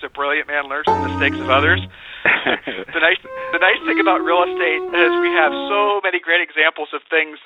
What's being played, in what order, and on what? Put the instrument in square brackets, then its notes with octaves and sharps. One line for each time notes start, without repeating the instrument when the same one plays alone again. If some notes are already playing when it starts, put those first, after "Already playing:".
[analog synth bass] F#2 [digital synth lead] D#4 [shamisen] A4
[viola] C5
E4
F#4
F4
C#4